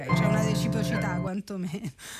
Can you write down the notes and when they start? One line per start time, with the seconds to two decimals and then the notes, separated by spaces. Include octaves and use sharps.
0.09 D2 C3 F3 C6
0.95 C6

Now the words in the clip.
Ok, c'è una reciprocità eh. quantomeno.